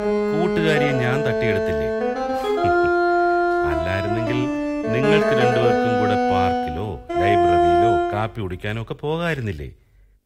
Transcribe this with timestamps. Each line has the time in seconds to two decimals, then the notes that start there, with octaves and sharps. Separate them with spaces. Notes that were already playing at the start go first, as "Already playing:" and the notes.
Already playing: G#3
0.76 B3
0.87 A3
2.00 B3
2.15 C4
2.28 C4
2.43 G#4
2.57 F4
3.71 E4
4.07 F4
4.17 E4
4.27 D4
4.83 A3
5.02 G#3
5.21 A3
5.40 B3
5.51 A3
5.62 B3
7.10 F4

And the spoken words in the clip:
കൂട്ടുകാരിയെ ഞാൻ തട്ടിയെടുത്തില്ലേ? അല്ലായിരുന്നെങ്കിൽ നിങ്ങൾക്ക് രണ്ടുപേർക്കും കൂടെ പാർക്കിലോ ലൈബ്രറിയിലോ കാപ്പി കുടിക്കാനോ ഒക്കെ പോകാമായിരുന്നില്ലേ